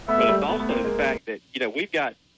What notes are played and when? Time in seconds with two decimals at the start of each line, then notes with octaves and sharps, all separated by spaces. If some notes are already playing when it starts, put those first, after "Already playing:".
0.08 A3 B3 E5
0.18 G#3 A#3
0.29 G3 A3
0.49 A3 B3
0.59 A3 B3
0.69 A#3 C4
0.84 G#3 A#3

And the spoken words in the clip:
but it's also the fact that you know we've got